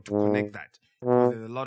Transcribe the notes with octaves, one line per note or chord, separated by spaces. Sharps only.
G#2
B2